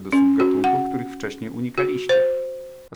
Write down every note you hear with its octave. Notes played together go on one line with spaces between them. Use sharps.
C#4
F#4
F#5
F#4
C5